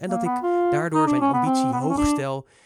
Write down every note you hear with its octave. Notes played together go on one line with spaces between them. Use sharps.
A#3
B3
F4
D#4
D4
C#4
B3
C4
B3
C4
C#4
D4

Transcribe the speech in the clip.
En dat ik daardoor mijn ambitie hoog stel